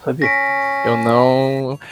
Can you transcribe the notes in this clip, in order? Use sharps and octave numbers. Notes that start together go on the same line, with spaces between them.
C#4 A#6 B6 D7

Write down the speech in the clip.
sabia? Eu não.